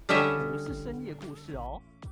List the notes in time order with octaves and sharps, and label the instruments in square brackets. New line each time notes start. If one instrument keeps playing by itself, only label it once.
[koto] D3 G3 C#4 D#5 E5